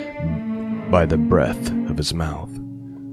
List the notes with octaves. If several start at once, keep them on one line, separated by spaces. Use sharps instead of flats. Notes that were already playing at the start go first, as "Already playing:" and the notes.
Already playing: D4
A3
A2 E3 G#3
A#3
C3 F3 G#3